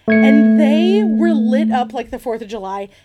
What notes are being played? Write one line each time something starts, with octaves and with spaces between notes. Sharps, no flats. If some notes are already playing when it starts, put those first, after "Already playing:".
A3 G#6 C#7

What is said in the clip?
And they were lit up like the 4th of July.